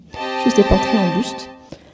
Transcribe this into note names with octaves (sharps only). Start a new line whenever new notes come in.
C4 G4 D#5 A5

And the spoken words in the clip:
juste des portraits en buste.